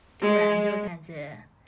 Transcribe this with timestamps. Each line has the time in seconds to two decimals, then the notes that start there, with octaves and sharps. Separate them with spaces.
0.22 G#3